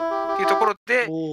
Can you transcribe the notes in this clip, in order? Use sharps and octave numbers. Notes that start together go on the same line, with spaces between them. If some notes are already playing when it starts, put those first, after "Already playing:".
Already playing: E4
G4
G4
E4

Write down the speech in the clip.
ていうところで、